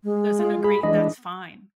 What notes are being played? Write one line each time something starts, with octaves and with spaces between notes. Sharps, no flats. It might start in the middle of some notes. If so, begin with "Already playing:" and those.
G#3
F4
G#4 B5
E3 G#3 D4 D#5